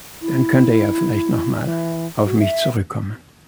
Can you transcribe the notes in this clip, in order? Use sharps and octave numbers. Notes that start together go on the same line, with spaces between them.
E4
E3
F#4
E5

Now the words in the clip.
dann könnte er ja vielleicht noch mal auf mich zurückkommen.